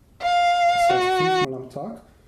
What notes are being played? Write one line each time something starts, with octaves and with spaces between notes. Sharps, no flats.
F5
F#4